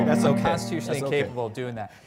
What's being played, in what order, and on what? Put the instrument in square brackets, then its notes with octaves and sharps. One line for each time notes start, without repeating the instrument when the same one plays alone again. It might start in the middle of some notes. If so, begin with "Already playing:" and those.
Already playing: [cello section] A#2 G3 A#3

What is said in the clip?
Okay, that's okay. I'm constitutionally that's okay. incapable of doing that.